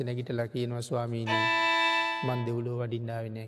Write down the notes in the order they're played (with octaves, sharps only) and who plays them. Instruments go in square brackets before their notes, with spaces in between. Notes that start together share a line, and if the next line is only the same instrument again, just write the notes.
[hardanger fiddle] E4 A5